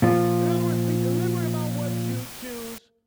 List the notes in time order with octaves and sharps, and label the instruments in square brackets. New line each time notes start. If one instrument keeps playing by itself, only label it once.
[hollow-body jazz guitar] A#2 F3